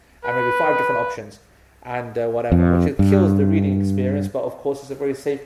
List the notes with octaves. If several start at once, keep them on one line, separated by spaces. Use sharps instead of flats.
B4
F2
G2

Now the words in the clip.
and maybe five different options, and uh, whatever, which kills the reading experience, but of course it's a very safe